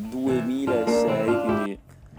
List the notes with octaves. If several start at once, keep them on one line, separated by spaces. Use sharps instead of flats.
C3 E3
F2 D4 F4
A#3 D4
C3 E3 C4 E4
D4 F4
E4 G4